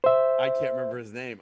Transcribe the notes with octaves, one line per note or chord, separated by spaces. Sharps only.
C5 E5